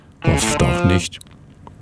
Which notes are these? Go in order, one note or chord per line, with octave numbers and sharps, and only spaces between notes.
E3
C#3
A2
D3
F3